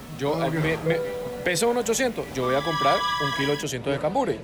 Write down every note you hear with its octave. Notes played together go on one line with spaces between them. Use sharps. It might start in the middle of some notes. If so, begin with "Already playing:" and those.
B4
B5 D6 G#6